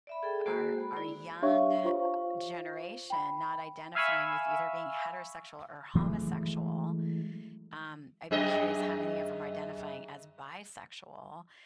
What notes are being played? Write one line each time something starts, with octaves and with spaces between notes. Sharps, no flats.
D5 E5 B5
G#4 A4 G5
G#3 A#3 F#4 G#4 C5
B5
E4 D5
D4 G4 C#5 E5 F5 C#6
F4 C5 F5 C#6
G5 B5
E5 F5 G#5 B5 C#6 E6
E3 F#3 G#3 A3
F#2 G#4 D#5